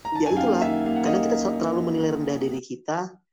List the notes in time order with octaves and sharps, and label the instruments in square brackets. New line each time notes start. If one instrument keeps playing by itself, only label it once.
[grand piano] A#5
D#3 A5
F#2 G#5
F5 G5
A#3
E5 F#5
D#3
A#3 F5
F#5
A#3 D#5 F5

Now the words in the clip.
ya itulah, kadang kita terlalu menilai rendah diri kita,